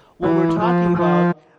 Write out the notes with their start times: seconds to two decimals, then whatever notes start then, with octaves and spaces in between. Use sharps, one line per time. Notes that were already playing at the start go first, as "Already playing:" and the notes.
0.24 E3
0.60 F3
0.97 F3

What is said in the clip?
what we're talking about,